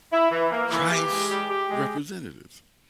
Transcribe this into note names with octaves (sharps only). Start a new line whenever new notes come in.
E4
E3
A#3
E3
G4
G#3
G4
G4
G#3